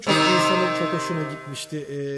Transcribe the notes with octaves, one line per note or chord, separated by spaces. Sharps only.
C3 D#3 D#4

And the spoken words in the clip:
çok insanın çok hoşuna gitmişti e,